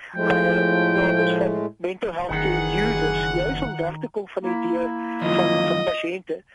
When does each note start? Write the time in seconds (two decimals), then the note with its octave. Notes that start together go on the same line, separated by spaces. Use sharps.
0.16 A2 F3 G#3 A3 G5
2.30 F#1 D#3 E3 G#4 F#5
4.44 A#3 E4
5.22 F#2 D#3 F3 F4 D#5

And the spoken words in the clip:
uh praat ons van mental health care users juis om weg te kom van die idee van van pasiënte